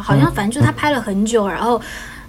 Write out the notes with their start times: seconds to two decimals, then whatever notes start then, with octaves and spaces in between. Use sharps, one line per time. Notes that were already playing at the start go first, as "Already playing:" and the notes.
0.10 C#3
0.60 A#2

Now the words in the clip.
好像反正就他拍了很久，然后